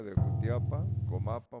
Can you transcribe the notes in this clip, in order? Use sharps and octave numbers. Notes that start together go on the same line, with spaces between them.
F#2 A2 C3 F3